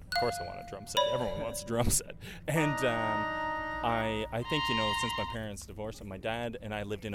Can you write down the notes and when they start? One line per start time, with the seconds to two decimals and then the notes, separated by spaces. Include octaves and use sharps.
0.12 F5 F#6
0.97 C#5 D5 B5
2.56 D4 D#4 A#5
4.46 A#5 C6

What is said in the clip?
Of course, I want a drum set. Everyone wants a drum set. And um, I, I think you know, since my parents divorced, my dad and I lived in